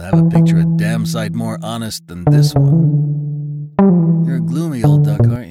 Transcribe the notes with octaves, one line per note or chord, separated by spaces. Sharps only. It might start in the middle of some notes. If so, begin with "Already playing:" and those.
E3
E3
D3
C#3
E3
D3
G3
F3
E3
D3
A#2